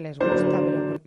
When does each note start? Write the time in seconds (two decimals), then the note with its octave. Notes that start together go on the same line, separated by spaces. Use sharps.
0.20 D3 F#3 A#3 D4 C5
0.32 C5